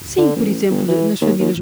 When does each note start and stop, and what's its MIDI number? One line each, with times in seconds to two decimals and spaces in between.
0.18 0.34 50
0.36 0.60 33
0.70 0.83 31
0.88 1.09 52
1.21 1.33 39
1.39 1.49 39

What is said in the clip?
Sim, por exemplo, nas famílias é?